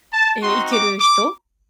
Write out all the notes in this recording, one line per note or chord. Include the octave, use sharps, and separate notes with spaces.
A5
C4 D#4 F#4 C6
D6
D6